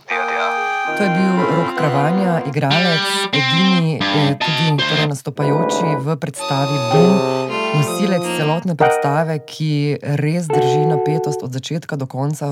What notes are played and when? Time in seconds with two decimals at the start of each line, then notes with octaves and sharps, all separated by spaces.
0.11 A#3 G5 G#5 D6 D#6
0.55 G#4
0.87 D#3 C4 F4
1.37 A2 C#4 A4 B5
1.77 B3 E5 C6 F#6
2.15 A#3
2.71 G3
3.33 C4
4.01 G2
4.41 D#5 A5
4.79 D2 C5
5.38 A1 D2 G#2 F#3 B4
6.37 F#2 E4 C#5 A5 D#6
6.91 C3 G#4 G5
7.48 G3 A3 F4
7.87 F3 D#6
8.24 A2 A#3 C#4 D#4
8.81 A#4 D#5 F#5 G5
10.50 F#4 A4